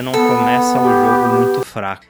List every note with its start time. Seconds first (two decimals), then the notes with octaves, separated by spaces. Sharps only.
0.14 B3 A4
0.82 G4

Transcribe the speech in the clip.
não começa o jogo muito fraco.